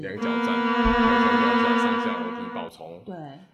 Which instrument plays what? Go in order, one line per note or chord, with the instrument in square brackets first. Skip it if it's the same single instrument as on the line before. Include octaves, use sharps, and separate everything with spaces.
[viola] A#3 B3